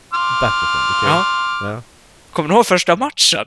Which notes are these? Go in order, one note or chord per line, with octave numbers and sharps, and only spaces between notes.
C6 D6 F6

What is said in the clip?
Battlefront, okej. Ja. ja. Kommer du ihåg första matchen?